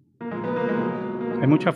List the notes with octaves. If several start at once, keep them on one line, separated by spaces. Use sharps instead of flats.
A#3
A#2 G#3
B3
A#2
A#3
A#2 G#3
B2 F#3
B2
B2
A#3
A#2 G#3
A#2 F#3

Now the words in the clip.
Hay muchas